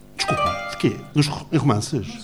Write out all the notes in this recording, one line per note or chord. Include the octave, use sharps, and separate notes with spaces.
G4
D#5
D5
F5